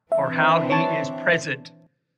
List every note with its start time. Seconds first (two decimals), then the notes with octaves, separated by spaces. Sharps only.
0.12 E3 C4 D4 E5
0.70 C#5 A5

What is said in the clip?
or how he is present.